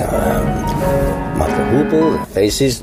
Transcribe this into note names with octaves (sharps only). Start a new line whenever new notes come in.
G#2 F#3 A#3 C#4 E5
D#5
F#5
A#5
E2 C#3 F#3 C#4
D#2 C#3 G#3 B3
B5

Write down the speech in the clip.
Uh, Mott the Hoople, the Faces.